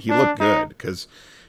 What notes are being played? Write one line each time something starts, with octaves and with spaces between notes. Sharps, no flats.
D4
D#4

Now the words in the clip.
He looked good because